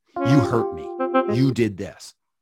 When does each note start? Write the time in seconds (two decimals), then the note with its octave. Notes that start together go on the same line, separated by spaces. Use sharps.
0.16 C#4 F4
0.31 F4
0.45 G4
0.59 G4
1.00 C4
1.14 C4
1.28 G#3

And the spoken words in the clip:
You hurt me. You did this.